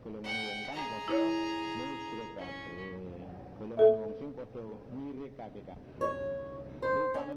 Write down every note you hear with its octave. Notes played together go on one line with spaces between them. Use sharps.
F#5 G5
G#4 A#5
E4 C#5
C#4
A4 E5
C#5
C5
C#4